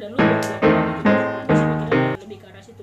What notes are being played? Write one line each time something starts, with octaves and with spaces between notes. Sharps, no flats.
A2 E3 G#3
E2 D#3 A3 C4 D#4
A2 G#3 C4
D#2 D#3 G#3
C3 D#3